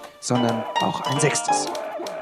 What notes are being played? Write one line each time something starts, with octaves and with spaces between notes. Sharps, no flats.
D#3 G3 B3 B5
A#5
B5
D#3 A#3
G#5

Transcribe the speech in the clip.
sondern auch ein sechstes.